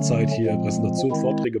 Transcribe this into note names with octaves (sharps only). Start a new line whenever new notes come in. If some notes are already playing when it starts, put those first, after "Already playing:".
Already playing: D3 F#3 A3 C#4
A#2 F3 G#3 C4
D#3 G#3 C4 E4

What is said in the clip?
Zeit hier, Präsentation, Vorträge